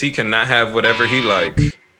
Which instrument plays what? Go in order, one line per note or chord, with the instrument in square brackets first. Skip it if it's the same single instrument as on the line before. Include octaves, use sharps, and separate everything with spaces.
[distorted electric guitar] D4 B5
[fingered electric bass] A1 D3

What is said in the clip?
he cannot have whatever he like.